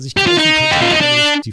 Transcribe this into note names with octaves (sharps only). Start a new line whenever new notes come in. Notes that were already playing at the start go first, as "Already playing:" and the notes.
G4
F4
D#4
G4
F4
D#4
D4